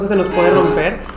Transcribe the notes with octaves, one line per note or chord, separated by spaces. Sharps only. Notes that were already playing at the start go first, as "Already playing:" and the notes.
A4
G#3 D#4 G#4
A2 C3
F#2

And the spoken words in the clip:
que se nos puede romper.